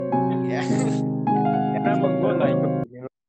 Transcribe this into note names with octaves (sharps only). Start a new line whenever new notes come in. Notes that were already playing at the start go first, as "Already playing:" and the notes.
Already playing: C3 F#3 C5 C#5
C3 F#3 G#5
C3 D#3 G#3
C3 D#3 G#3 G#5
F#5
F5
F#5
C3 D#3 F#3 F5
C#5
C5
C3 D#3 F#3 C#5